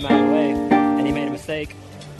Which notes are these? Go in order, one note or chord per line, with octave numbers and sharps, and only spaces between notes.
A#3 D4 G#4
A#3 D4 G4